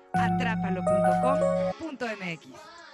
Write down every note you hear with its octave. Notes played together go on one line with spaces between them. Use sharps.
G#1 G#2 F3 F#5
G#1 G#2 F3 D#5
F#5
D#5
C#5